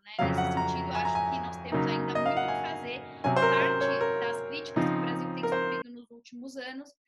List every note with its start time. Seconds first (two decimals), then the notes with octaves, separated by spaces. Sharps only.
0.19 F2 C#3 F#3 F5
0.38 F#5
0.57 A#5
0.95 G#5
1.05 A#5
1.15 G#5
1.72 C#3 F#3 A#3 D#4
2.15 D#5
2.26 F5
2.37 F#5
2.48 G#5
3.24 C3 F#3 C#4 G#5
3.36 C5
3.42 A#4
3.61 C5
3.81 C#5
4.01 A#4
4.76 C#3 F3 C4 D#4
5.43 A#4
5.52 C5